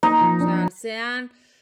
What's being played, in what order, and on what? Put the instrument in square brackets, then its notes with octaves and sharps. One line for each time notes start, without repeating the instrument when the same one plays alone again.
[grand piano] A#3 [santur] D#4
[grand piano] F3
D4